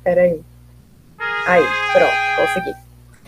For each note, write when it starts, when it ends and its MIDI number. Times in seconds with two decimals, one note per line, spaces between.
1.21 2.55 68
1.21 1.45 70
1.56 1.81 72
1.89 2.78 79